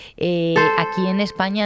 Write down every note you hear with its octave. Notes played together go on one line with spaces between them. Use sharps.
A4 C5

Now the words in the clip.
eh, aquí en España,